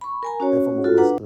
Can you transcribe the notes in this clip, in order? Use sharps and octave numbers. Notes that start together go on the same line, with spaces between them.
B5 C#6
A#4 G#5 A#5
C#4 F#4 C#5
F4 F#4 A4
D4 B4 F#5 A#5